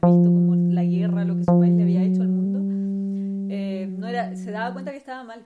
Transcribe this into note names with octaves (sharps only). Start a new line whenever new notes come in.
F3
F3
F#3
G3
F#3